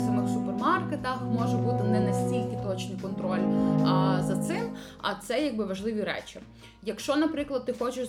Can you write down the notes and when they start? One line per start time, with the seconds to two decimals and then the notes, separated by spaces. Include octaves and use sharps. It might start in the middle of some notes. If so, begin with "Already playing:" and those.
Already playing: A#2 G3 B3
1.12 A#2 F#3 B3
3.02 D#3 G#3 C4